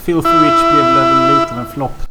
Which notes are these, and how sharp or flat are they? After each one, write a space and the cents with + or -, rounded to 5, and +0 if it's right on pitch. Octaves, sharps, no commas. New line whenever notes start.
E4 +15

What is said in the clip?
Filthy Rich blev väl lite av en flopp